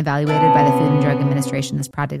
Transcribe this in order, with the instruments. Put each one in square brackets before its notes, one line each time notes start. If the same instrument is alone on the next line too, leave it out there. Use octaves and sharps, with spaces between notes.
[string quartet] C3 B3 C#4 [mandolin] E4 F#5 A5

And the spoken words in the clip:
evaluated by the Food and Drug Administration. This product